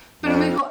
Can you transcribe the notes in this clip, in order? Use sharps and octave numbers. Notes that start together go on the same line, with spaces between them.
F2